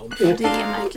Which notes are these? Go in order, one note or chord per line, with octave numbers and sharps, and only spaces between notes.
F#6
D4 G#4 A4 F5 A#5 C6